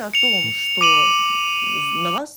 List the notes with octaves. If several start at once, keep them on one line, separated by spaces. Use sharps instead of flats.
C#7 F7
D6 D#7 F#7